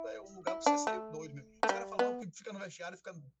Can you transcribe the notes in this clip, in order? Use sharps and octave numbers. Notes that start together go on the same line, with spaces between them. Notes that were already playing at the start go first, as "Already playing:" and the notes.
Already playing: E4
E4
D4
A3
A3
G3
B3